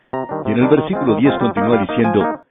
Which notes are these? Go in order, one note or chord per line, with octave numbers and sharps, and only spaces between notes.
C3 A#5
D#3 G3 D4
C3
D#3 G3 D4
D#3
G#3 C4 F4
D#3
G#3 C4 F4
G3
A#3 D#4
G3 F5
A#3 D#4
F3 G#5
A#3 D#4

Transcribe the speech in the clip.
Y en el versículo diez continúa diciendo,